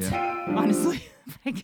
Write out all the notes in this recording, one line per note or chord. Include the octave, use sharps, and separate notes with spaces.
F4 G5 E6 D7 D#7
E6
F3 G3 D4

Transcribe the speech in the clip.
Yeah. Honestly,